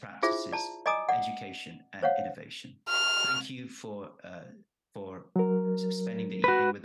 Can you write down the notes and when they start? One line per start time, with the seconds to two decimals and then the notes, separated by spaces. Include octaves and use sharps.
0.23 D4 E4 F4 G#4 C5 E5
0.53 D5 A5 A#5
0.86 D5 D#5 G#5 A#5 D6 D#6
1.09 D5 F#5
2.02 C5 C#5 F5 F#5
2.89 F6
5.36 F#3 A#4
6.44 F#4 B4